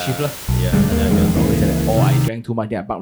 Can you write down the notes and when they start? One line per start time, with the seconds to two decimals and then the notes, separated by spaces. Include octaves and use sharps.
0.49 B1
0.72 D#1 D3 G3 G#3
0.90 D#2 A#3
1.11 E1 F2 D#3 G#3
1.35 C#2 C#3 E3 A#3
1.97 C3 D#3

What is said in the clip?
shift lah. Yeah, Uh, I can always complain like, oh, I drank too much, then I park